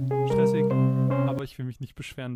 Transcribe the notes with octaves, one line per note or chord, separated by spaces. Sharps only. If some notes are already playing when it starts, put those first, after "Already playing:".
Already playing: C3 C#4
G#4
G3 A#4
C3 C5
C#4 C5